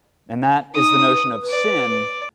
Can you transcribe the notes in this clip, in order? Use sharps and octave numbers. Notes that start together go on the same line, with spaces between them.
D#4 D#6
B4
D5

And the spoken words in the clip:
and that is the notion of sin